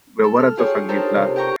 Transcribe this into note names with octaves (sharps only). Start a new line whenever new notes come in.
A4
F6
F4 G4 G#4 C#5
D4 D#4 G4 A4 A#4 C5
C3
G4 G5 A#5 C#6